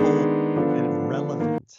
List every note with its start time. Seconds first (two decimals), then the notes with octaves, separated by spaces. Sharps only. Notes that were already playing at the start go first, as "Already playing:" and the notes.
Already playing: D#3 G#3 B3 D4 G#4
0.56 D3 F3 B3 D4
1.40 D#3 A#3